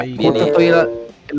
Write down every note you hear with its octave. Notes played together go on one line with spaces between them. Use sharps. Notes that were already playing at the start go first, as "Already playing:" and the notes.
C#3
A2
D3
A#2